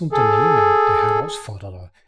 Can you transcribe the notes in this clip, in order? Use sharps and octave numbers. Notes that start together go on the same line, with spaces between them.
G#4 A4